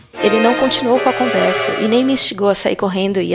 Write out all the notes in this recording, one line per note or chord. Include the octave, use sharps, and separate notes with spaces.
D#4 F4 A#4 C5 D#5 A5
G4 G#4 C#5 D5 E5 F#5